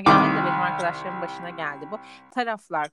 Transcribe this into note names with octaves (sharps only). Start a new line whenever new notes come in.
C2 D#3 D6